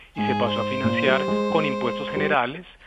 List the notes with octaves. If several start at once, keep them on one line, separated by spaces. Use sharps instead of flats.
G#2 G#4
C5
A#2
G3
G#3
G#3
G3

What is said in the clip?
y se pasó a financiar con impuestos generales,